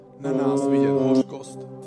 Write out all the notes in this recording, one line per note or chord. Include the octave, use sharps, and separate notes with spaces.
C#3
C3
C#3
C#3
C3